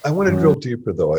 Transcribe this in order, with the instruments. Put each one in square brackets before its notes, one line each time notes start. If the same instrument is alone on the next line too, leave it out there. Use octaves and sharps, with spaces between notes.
[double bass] F#2